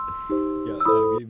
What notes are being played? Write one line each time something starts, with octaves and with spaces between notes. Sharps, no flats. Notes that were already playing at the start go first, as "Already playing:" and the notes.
Already playing: C6 E6
D#4 G4 C5
E6
E4 A4 C5 B5 D#6